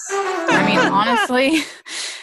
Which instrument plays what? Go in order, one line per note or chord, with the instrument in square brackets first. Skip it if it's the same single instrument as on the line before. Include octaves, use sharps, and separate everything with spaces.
[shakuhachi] G4
F#4
E4
[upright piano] D3 F#3 C4 F#4 [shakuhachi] D4
[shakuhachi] E4
D4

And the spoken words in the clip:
I mean, honestly,